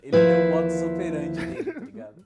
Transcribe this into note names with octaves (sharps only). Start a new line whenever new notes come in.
D#2 F3 E4 B4